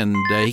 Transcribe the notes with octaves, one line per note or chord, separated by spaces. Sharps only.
C6 C7
A6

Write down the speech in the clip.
and uh, he